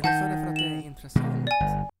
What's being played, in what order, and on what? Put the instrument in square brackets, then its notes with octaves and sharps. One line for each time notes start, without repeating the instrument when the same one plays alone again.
[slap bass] D#3 [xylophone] F#5 A5 G6
[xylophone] E7 F#7
[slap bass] B2 D#3 G#3
[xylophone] D5 G#5
[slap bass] G1